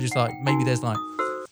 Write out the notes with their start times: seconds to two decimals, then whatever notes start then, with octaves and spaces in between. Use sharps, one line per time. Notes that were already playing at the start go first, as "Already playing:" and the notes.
Already playing: D#4 C5
0.11 F#5
0.29 G5
0.47 D#4 F#4 A#4 G#5
0.95 D#6
1.19 F#4 A4 C5 E6